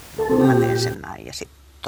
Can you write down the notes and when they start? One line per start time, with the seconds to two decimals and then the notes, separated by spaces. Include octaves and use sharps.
0.19 A4
0.29 C4
0.40 G4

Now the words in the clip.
no mä teen sen näin ja sitten